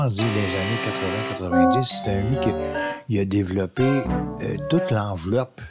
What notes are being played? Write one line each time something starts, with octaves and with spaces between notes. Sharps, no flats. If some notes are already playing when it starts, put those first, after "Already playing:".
E4 G4
C4 C#5 F#5
D2 G3 F5
D#2 G5
F#3 C#5
D3
B3 D4 C5 D5 A#5
F#4 C5 F5
B1 D3 B3
A3
C#5
F#3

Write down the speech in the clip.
on dit, dans les années 80-90, c'est lui qui il a développé euh, toute l'enveloppe